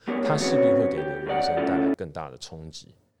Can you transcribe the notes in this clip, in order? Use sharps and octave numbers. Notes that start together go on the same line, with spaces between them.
F#3 B3 G4 G#4 A#4 C#5
F3 A3 B3 G#4
E2 C#3 C4 F#4 B4 C#5
G4
F#2 F#3 D5 F#5
A2 C#3 C#4 E4 F4 A4